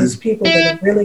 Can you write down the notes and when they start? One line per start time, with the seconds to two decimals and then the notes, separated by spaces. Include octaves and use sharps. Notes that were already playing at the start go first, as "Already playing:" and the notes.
0.45 E4